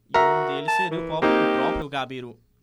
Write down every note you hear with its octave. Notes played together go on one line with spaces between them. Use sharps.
F#4 A#4 E5 A#5
A5
E3
A#3 C4 D#4 G4